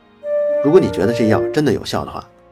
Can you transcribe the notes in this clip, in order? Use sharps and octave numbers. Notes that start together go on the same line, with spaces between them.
D5
D4
A#4
D5
F4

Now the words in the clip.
如果你觉得这药真的有效的话，